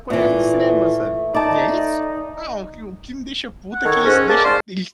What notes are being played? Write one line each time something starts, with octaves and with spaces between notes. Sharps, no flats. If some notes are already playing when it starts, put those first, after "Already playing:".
A#2 E3 A3
D#4 D5 A5
F#5
D#3 A4 C#5
G#2 C#4 F#4
A#3 G#4 D5 A5
G#2 C5 D5 F5